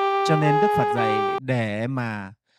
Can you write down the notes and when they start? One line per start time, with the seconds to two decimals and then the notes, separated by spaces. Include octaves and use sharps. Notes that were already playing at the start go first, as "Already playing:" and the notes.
Already playing: G4
0.44 G#4
0.97 G4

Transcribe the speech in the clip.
Cho nên đức phật dạy để mà